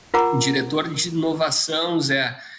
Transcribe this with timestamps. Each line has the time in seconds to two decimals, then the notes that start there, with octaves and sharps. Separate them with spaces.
0.14 F4 A#4 F#5 A#5 D6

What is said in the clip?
diretor de inovação, Zé,